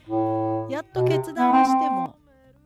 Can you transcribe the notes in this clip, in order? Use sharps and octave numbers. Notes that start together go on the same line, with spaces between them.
A2
B2
C3
B3
C4
C4